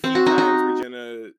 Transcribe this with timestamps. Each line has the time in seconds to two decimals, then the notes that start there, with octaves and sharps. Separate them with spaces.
0.04 C4
0.15 F#4
0.26 D#4
0.38 D#4